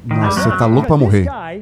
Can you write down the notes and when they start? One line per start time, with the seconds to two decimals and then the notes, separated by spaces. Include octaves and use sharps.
0.11 D#3
0.23 G2 G3
0.36 F#2 F#3
0.49 F#2 F#3
0.62 A2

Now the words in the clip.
Nossa, você tá louco pra morrer.